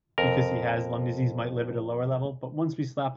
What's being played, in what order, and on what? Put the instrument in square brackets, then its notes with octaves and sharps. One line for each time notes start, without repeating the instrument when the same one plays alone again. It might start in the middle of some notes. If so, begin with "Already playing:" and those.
[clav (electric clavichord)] F2 A#4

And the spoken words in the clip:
because he has lung disease, might live at a lower level, but once we slap